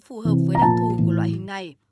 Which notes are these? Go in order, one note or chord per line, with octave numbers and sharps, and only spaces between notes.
C3 E3
A#5
A#2 F3 A5
A2 E3